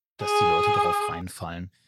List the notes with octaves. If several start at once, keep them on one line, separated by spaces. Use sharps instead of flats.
G#4